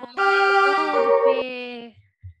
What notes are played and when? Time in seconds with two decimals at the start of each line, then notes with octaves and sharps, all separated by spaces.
0.18 G4 G5 F6
0.93 A#4 C#5